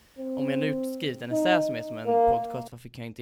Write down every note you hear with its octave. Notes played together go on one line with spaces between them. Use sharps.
C4
D#4
A#3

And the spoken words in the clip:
om jag nu skrivit en essä som är som en podcast, varför kan jag inte